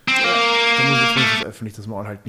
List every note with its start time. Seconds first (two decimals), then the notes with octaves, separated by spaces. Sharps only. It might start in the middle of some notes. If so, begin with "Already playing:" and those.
0.08 C4
0.24 A#3
1.18 A3